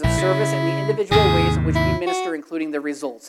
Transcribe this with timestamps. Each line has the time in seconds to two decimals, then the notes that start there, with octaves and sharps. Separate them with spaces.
0.04 A#1 E4
0.18 C#3
1.11 D#2 G#2 C3 G#4
1.75 E4
2.07 F#4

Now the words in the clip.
of service, and the individual ways in which we minister, including the results.